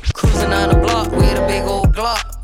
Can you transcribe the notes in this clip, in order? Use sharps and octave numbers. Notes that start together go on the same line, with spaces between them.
E3 G#3 B3 F4
B2 G#3 B3 C5
D5